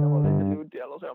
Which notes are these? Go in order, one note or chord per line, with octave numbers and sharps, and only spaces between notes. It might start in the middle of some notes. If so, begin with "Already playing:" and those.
Already playing: D3
G2